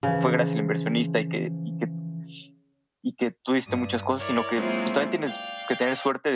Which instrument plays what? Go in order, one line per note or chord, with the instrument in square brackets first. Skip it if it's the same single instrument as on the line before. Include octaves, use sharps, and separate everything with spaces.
[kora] C#3 [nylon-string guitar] E3 F3 F5
[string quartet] G2 D#6
E4 A#4 C#5 D5
F#3 G#3 A#3 C4 E4 F4
D5 F5 G5